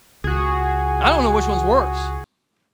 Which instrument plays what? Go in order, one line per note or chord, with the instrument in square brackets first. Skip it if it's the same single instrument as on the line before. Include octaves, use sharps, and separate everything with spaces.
[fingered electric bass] C#2 [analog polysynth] F#4 G#4